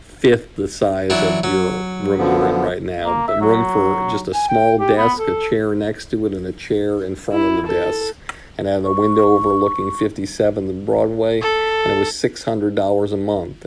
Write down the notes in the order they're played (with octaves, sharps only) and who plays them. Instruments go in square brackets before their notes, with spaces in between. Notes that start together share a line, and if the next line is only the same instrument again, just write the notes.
[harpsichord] E3 F#3 D4
F#3
[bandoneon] D3 F3 B3
[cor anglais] A#3
E5
F#3
G#5
G5
G4
B3
A4
[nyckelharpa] E4
A4
[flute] C#6
[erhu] A4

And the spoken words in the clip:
fifth the size of your room you're in right now. But room for just a small desk, a chair next to it, and a chair in front of the desk. And had a window overlooking 57th and Broadway, and it was $600 a month.